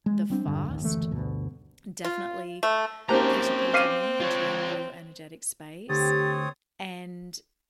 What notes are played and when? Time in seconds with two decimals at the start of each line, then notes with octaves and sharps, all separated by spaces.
0.06 G#3
0.30 G3 C4 D4
0.46 E1 G2 D3
0.68 A1 D#2
0.81 F#1 D2 E3 A3
1.11 D2 G2 B2
2.04 F4
2.63 A3
3.09 A#3 C4 C#4 D#4 G4 C5 A5 A#5
3.74 B4 F5 C6 D6 C7 D#7
4.20 F4 C#5
5.89 D2 C4 G4 C#5 D#6 A6